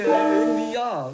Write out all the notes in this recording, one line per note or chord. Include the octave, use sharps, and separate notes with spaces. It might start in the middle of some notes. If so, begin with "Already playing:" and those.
D#4 A#4 D5 E5 A5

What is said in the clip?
Äh, irgendwie ja.